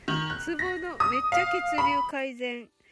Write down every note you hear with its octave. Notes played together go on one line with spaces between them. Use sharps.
D#3
F#6
A#6
D#6
F5
B5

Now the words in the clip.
ツボのめっちゃ血流改善、